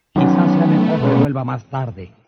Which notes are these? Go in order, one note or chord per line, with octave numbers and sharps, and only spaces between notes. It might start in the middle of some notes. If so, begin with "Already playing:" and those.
D#3 F#3 B3 C#4
A3
B2 G#3 C#4